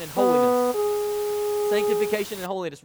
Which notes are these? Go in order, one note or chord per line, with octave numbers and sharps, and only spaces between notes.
B3
G#4